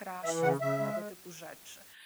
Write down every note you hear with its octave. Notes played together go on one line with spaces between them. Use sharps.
E3 E5
C#3 F#5
C#3 E5
G#3